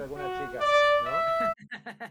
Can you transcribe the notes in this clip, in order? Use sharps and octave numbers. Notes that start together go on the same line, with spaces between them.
F#4
D5
E5